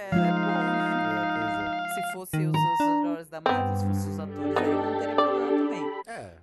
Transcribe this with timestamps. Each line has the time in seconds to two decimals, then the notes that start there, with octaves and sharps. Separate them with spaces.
0.12 F3 G#3 D#4 F4 F5
2.33 D#3
2.54 A#5
2.80 D4
3.46 G2 B3 C4
4.21 D4 G4 A4
4.56 B3 D#4
5.18 D5
5.56 B5